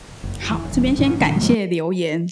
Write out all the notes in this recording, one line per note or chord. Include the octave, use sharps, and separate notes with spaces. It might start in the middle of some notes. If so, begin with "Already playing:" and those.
F#1
E3
D#1
A2 E3 C#4
A#2 D3 A3
A2 F3 G#3 A#3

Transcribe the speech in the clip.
好，这边先感谢留言。